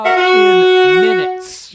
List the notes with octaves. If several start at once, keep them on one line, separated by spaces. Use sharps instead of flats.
F#4 A#4 E5
F#4